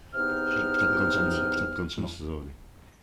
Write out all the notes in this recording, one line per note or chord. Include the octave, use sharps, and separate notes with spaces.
E2 C3 B3 D#4 F6